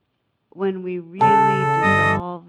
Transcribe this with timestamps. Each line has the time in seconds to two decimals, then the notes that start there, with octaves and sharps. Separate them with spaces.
1.21 C#3 A4 A5
1.82 G1 D3 G3 D#5